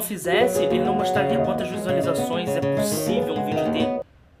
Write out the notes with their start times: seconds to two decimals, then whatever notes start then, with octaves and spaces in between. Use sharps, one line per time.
0.24 F#4
0.33 G#4
0.40 F#3 B4
0.55 C#3 G#4
0.70 D#2 F#4
0.85 B3 F#5
0.99 F#3 F#5
1.15 C#3 F#5
1.29 D#2
1.39 D#5
1.44 B3
1.59 B3 D#5
1.74 G#3 C#5
1.89 C#3
1.98 D#5
2.03 C#3
2.18 B3 F#5
2.33 G#3
2.47 C#3
2.62 C#3
2.77 G#3 D#5
2.92 D#3 C#5
3.06 D#2 G#4
3.16 B4
3.22 B3
3.36 G#3 F#5
3.51 D#3 D#5
3.65 D#2
3.76 C#5
3.80 B3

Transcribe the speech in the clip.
fizesse, ele não mostraria quantas visualizações é possível um vídeo ter.